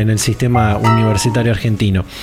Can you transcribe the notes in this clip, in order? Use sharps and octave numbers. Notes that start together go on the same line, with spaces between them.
F2 F#5
G4 E5 A#5 B5 E6
D4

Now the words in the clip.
en el sistema universitario argentino.